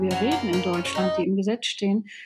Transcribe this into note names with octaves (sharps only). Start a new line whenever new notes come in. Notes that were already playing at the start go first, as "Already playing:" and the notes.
Already playing: F#2 E3 A#3
F#3
A#3
A#3
C#4
C#4
D#4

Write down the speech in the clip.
wir reden in Deutschland, die im Gesetz stehen,